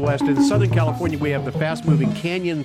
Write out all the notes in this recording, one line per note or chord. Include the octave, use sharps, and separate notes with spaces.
B2
C#4
C#4
A#2
A#2
B3
F#2
C#3
C#3
D#3
A#3
D#3
G#3